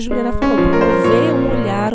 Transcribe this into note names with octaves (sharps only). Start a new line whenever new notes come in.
G#3
C#4
F3
A#4
C5
A#4
A#2 C#5
A#2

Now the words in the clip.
Juliana falou, promover um olhar,